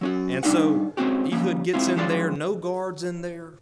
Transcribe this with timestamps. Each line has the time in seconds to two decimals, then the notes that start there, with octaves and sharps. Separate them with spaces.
0.01 F#3 C#4 F#4
0.43 G3 D4 D#4 G4 F#5
0.97 G#3 A#3 C4 C#4 F#4 G4
1.32 F3 G3 A#3 C#4
1.73 G#3 C4 E4 F4
1.96 F3 F#3 G#3 C#4 F4 D5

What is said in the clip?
And so Ehud gets in there, no guards in there.